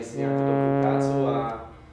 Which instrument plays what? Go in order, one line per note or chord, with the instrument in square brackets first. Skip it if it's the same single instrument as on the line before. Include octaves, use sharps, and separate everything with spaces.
[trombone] C#3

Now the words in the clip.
si nejakú dobrú prácu a